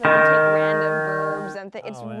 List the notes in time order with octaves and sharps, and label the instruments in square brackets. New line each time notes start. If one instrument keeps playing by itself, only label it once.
[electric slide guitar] D#3